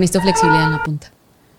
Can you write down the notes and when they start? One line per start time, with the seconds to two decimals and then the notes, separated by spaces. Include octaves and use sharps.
0.18 A#5
0.26 A5
0.35 A4
0.43 A#4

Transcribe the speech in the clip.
necesito flexibilidad en la punta.